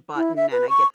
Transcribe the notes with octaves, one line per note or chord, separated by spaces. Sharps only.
E4
E5
B4
C#6